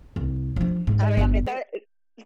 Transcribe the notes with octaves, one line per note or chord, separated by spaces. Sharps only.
C2
F3 D4
G#2
G1